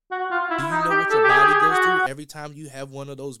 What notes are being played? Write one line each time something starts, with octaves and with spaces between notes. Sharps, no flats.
F#4
F4
E4
D#4
G4
A4
G4
G#4
G4
G#4
F#4